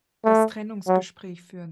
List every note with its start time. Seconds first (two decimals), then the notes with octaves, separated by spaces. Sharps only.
0.25 A3
0.87 F#3